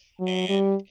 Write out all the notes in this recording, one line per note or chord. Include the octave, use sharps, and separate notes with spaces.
F#3
G3